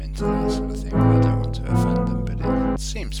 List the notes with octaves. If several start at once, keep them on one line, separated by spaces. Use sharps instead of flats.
E3 G#3 C4
A2 E3 G#3 C4
A2 F3 B3
E3 G#3 C4